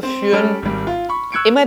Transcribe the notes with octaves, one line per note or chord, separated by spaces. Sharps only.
C4
G3 C#4 A4 F6 D7
G#1 G3
F4
B5 C#6
C#6 E6 F#6 G#6 C#7 D7